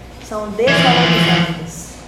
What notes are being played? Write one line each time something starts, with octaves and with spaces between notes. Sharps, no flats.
E3 F3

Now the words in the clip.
são desvalorizadas.